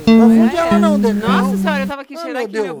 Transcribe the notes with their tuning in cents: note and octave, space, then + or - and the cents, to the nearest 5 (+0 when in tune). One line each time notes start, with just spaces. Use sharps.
A3 +40
G#3 -30
G3 -25